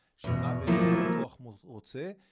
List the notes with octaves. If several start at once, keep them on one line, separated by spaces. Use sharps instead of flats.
E2 B2
D#3 F3 F#3 A3 A#3 E4